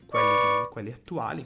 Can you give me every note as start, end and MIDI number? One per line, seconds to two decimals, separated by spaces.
0.15 0.67 71
0.15 0.67 74
0.15 0.67 85